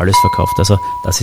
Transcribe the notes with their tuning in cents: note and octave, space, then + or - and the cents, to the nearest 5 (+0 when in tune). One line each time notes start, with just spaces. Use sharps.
B5 -15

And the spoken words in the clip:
alles verkauft. Also das